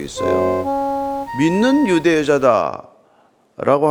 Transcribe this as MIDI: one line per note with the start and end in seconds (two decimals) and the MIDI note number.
0.17 0.61 42
0.17 0.61 72
0.64 1.22 61
1.27 1.98 82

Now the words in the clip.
있어요. 믿는 유대 여자다라고